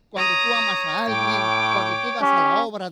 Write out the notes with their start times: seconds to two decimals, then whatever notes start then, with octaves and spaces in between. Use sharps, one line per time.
0.18 C#5 A#5 D#6
1.08 A2 G5 D6
2.21 C#4 G4